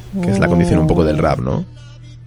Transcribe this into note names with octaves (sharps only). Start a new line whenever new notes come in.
G3
F3
G3
F3
D#3
F3
D#3